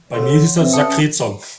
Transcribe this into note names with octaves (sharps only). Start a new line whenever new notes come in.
A4 C#5 F#5 C6
C4 B4 C#5 E5
A5 D#6 C#7
C#4